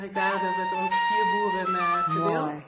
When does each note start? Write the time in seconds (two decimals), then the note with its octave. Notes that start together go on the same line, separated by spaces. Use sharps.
0.15 A5
0.31 D6
0.35 A#5
0.75 A5
0.91 A#5
1.65 E6
1.80 D6
1.94 E6
2.10 D#6